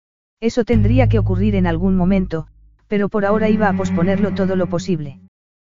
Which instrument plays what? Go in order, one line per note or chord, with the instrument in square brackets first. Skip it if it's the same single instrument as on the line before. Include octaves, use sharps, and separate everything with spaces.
[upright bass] G#1 D3
[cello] F#2 G3